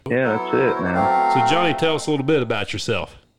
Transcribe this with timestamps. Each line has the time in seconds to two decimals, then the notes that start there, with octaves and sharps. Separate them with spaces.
0.24 F#3 B3 E4 A4
0.58 A#4
0.67 C5
0.76 C#5
0.84 D5
0.94 F#3 A3 C4 F5